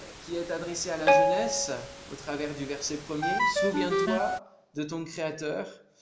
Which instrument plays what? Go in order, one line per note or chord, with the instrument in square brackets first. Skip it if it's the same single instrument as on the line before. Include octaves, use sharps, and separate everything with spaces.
[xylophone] C#5 G#5
[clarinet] G5
B5
D5
D4
G4
A3
F#5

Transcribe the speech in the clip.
qui est adressé à la jeunesse au travers du verset premier. Souviens-toi de ton Créateur.